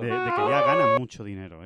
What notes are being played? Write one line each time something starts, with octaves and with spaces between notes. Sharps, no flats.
F#4
F4
G#4
C#5
D5
C#5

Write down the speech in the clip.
que ya ganan mucho dinero.